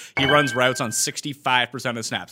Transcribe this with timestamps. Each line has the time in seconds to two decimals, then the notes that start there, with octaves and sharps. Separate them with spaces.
0.17 C#7
0.23 F#7
0.29 G6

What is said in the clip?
He runs routes on 65% of the snaps.